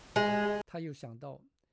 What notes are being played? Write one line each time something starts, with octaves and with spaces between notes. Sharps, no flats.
G#3